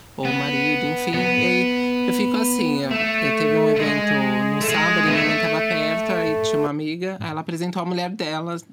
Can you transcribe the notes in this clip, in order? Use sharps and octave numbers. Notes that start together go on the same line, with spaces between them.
B3
B3
A3
A3
G#3
A3
G#3
B3
A3